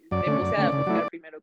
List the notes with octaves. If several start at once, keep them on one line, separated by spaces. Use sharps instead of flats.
F#2 D5
D3 A3 C#4
F#2
D3 A3 C#4
C#3
F#3 A3 E4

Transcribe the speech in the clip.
me puse a buscar primero